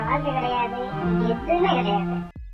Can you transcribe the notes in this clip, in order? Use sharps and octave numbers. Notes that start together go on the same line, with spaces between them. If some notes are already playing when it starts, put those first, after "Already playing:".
Already playing: D#3
G3
D#3
F3
A#3
G3
F3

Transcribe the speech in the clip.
வாழ்க்கை கிடையாது இது எதுவுமே கிடையாது